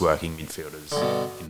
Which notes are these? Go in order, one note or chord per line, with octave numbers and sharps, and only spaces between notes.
G2 B2 D3